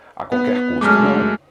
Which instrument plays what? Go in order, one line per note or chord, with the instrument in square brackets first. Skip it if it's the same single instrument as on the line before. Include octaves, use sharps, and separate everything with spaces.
[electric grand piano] B3
[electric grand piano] F#2 G#3 A3 [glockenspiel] D6 F6